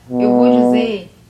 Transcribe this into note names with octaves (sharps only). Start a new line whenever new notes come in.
B2